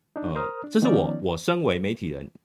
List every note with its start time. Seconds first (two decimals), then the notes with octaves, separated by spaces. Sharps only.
0.16 D4 D#4
0.35 A#4 C5 A#5 D#6 F6
0.64 D4
0.82 D#3 F3 B3 C#4 D#4 D5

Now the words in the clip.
呃，这是我我身为媒体人。